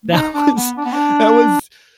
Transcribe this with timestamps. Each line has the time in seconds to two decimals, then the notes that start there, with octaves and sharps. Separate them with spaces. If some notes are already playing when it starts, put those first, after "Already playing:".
0.12 D#4
0.34 D4
0.56 B3
0.78 D4
0.85 B3
0.93 D4